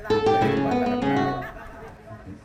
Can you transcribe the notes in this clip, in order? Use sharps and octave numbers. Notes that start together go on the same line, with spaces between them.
A4
G4
C#3 F#3 A3 E4
C#4
B3
B3
C#3 G3 C#4
F#4